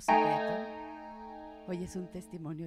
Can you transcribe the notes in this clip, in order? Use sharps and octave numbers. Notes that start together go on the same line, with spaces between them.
A3 D#4 G5 G#5 A#5 D7